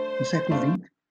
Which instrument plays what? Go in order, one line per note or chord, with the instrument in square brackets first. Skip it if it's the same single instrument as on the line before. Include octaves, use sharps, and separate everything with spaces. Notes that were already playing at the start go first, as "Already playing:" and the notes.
Already playing: [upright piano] A3 D4 [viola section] C5
[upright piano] A3 D4 F4